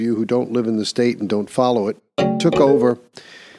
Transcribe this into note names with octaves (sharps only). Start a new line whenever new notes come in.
C#3 F#3 A3 C#4 D5
D2 F#4 C#5 G#5
A4 A#4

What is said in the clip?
you who don't live in the state and don't follow it, took over